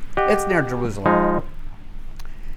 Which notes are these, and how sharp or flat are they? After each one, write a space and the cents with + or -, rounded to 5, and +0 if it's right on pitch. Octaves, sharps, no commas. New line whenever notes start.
G4 +0 D#5 -25 F#5 +0
F3 +0 G#3 -25 D#4 +0